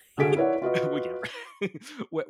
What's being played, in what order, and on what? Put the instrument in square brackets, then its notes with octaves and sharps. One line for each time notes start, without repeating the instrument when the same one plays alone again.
[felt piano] D3 F#4 G#4 A4 B6 D7
E4 A#4 C#5 D5 F#5
F4 F#4 B4 D#5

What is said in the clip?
uh we get right.